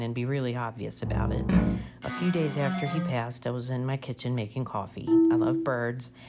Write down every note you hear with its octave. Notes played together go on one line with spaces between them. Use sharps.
C2 A2
A1 D2 F#3
B2
F#3
G2
F#3
F5
F3
E4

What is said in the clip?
and be really obvious about it. A few days after he passed, I was in my kitchen making coffee. I love birds,